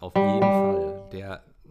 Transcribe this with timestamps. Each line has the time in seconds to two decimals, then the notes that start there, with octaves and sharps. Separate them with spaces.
0.15 G3
0.42 G3